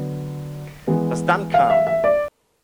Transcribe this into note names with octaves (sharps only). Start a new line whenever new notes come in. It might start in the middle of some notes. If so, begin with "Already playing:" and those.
Already playing: D3 F#3 B3
E3 G#3 B3
F5
E5
E5
D5